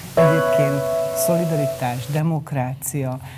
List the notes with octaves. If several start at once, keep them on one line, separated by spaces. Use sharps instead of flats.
B4 C#5 E5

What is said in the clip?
egyébként szolidaritás, demokrácia,